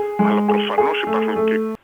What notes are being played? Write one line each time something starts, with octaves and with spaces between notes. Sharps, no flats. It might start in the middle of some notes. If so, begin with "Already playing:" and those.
Already playing: G#4
G#3
G#4
G#4
A3
A3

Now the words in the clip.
αλλά προφανώς υπάρχουν και